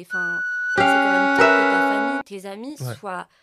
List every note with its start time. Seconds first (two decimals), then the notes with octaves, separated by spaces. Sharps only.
0.11 F#6
0.77 C#4 G4 F5
1.38 A#4 B4 E5